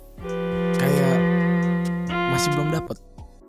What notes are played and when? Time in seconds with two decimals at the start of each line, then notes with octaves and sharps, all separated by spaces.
0.22 F3 G4 B4
2.09 F4